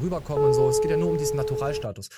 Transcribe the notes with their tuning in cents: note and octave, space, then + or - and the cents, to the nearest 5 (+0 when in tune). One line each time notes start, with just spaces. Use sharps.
A4 -40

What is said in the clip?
rüberkommen und so. Es geht ja nur um diesen Naturalstatus.